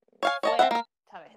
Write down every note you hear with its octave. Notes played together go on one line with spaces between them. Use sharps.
C#5 F5 G#5
C#5 D#5 A5
C4 D#4 E5 F#5
A#3 A#4